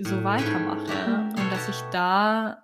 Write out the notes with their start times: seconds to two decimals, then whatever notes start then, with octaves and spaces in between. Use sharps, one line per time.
0.05 A2
0.38 G#2 A3 C#4 B4 G5 G#5
0.87 F#4 G4 A#4 E5
1.36 B2 A3 B3 A4 C#5 C6
1.54 F#4 G4 A5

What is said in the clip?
so weitermache mhm. und dass ich da